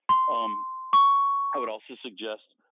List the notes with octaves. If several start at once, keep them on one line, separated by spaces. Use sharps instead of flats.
C6
C#6